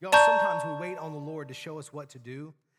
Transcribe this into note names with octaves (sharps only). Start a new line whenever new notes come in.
D5 A5 A#5 C#6 G6